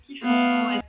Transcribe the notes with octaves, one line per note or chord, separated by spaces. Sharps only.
B3 F5